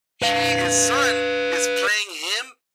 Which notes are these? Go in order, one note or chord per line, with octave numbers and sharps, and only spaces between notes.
B4 F5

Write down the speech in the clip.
He his son is playing him